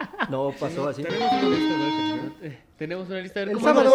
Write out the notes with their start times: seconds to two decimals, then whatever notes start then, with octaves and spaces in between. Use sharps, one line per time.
1.10 A#4
1.21 F#5
1.32 C4
1.42 G#4
1.53 D#4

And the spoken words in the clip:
No Sí, pasó no, así. Tenemos una lista, a ver, checar. Eh, Tenemos una lista de El ¿cómo sábado.